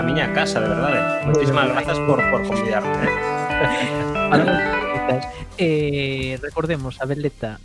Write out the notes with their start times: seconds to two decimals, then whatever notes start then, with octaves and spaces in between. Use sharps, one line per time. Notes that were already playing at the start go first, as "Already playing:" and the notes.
Already playing: E3
0.23 G3
0.56 E3
0.88 D4 E5
1.21 D3
1.54 D4
1.86 D3
2.19 G3 E5
2.52 G3 D5
2.84 D3 A4
3.07 B4
3.17 B3 A4
3.50 D4 B4
3.83 D3
4.15 G3 E5
4.48 D4 G5
4.59 G4
4.66 A4
4.73 B4
4.81 B3 D5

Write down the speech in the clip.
miña casa, de verdade. Pois Moitísimas grazas por por convidarme, eh? Palabras bonitas. Eh, recordemos a Veleta